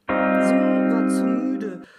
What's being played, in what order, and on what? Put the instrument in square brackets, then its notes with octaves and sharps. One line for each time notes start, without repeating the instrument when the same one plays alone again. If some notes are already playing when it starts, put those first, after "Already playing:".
[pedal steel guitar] G3 C4 D#4 F4